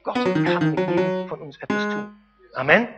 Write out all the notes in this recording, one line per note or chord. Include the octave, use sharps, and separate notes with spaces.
B3
F#3
D#3
F3
D#3
F#3
F3
F#3
G#3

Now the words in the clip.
Gott kann mit jedem von uns etwas tun. Amen.